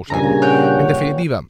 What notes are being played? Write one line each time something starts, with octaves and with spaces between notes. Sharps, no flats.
G2 A#2 C#3 G#5 A#5
C#5 F#5 G5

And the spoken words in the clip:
usarlo. En definitiva,